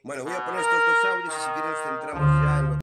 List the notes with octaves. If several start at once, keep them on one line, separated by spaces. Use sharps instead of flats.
B2
A#4
D#3
D2 D3 F3